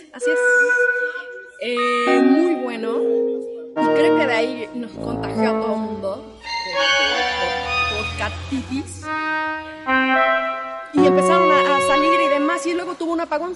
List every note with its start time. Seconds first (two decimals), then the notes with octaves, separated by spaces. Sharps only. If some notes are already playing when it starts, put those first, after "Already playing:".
0.22 B4
1.77 D#6 A#6 D7
2.07 C#4 F#4 D#5 G5
2.80 C4 G#4 A#4
3.76 A#2 D#3 D#4 A#4
4.93 A1
5.35 A3
6.42 A#5 C7
6.75 C#5 G#5 C#6 F#6 G6 C#7
7.11 B3 F5 G5 A6
7.64 D#6
9.04 D#4
9.88 C4 G5
10.16 E5
10.97 F#3 C#5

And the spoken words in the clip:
Así es. Eh, muy bueno. Y creo que de ahí nos contagió a todo el mundo de, de pod- podcastitis. Y empezaron a, a salir y demás. Y luego tuvo un apagón.